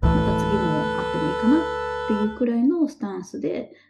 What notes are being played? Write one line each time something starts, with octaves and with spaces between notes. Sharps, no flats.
D2 A2 E3 A3 A4 B4